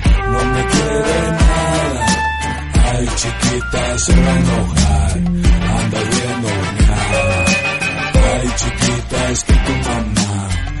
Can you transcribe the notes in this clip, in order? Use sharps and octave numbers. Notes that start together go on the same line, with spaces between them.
G4
A3
E4
A5
F6
F3
D2
F3
G#4 C#5 F5 D#7
A#4 C5